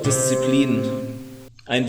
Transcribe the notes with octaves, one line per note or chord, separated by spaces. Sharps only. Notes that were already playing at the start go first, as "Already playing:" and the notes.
C3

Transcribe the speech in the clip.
Disziplin. Ein